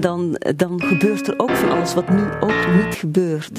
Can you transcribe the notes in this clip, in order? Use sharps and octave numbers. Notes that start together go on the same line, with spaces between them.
C#4 D#7
C#2 C3 F3 F#4 A6
F4
D#1
A#1 A4 A6 A#6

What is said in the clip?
dan, dan gebeurt er ook van alles wat nu ook niet gebeurt.